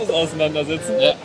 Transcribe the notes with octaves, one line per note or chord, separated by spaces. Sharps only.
D#3
E3
F3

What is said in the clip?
was auseinandersetzen. Ja.